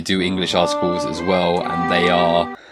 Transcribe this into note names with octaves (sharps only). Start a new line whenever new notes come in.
E2
D4
C5
B3 G4